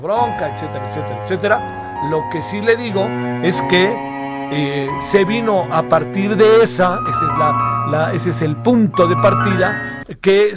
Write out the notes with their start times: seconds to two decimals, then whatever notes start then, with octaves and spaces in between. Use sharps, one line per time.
0.16 G#2 G#5
1.50 F#2 G#5
1.73 G#5
1.96 A#5
2.18 G#2
2.86 B2
3.53 C#3 A#5
4.88 C#3 B5
5.22 C#3
5.56 B2
6.91 A#2 D#6
7.05 D#6
7.14 E6
7.30 B5
7.36 C#6
7.55 E6
7.60 D#6
8.94 A#2 C#6
9.18 D#6
9.29 E6
9.40 F#6
9.50 G#6
9.62 C#3 A#6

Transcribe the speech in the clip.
bronca, etcétera, etcétera, etcétera, lo que sí le digo es que eh, se vino a partir de esa, ese es, la, ese es el punto de partida, que